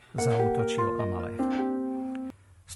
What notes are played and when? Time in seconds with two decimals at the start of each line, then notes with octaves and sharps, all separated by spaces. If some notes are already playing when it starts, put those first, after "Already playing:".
0.18 A#3 F#5
0.39 G4
0.59 A#4
0.78 F4
0.99 D#5
1.19 F4
1.39 C4 D4
1.59 G4